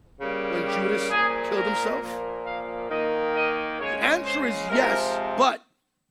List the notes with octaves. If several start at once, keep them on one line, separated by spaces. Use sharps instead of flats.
C#3 G3 A#3
G4
A#2 F3 A#3 G#4
A#4
A#2 F3 A#3
F5
D#3 A#3 D#5
D#5
C#3 G#3 C#5
C5
C3 F3 G#3 A#4